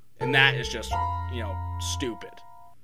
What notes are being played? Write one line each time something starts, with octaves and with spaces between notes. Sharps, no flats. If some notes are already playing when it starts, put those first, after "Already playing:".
C3 A4 A#4
C2
F2 F5 A#5 B5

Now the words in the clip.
And that is just, you know, stupid.